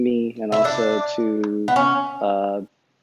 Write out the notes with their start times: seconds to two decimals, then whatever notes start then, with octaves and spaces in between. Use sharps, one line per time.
0.52 E4
0.65 D4
1.68 B3
1.76 C#4